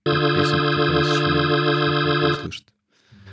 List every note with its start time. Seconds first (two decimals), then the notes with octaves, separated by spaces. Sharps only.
0.06 D3 F4 D#6 E6 G6 G#6